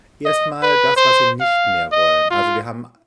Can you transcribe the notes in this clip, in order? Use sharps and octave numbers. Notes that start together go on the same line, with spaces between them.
D#5
B4
C5
F5
D#5
F4